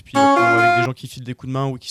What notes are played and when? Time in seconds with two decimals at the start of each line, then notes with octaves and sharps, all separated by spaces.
0.15 C#4
0.36 F4
0.58 F4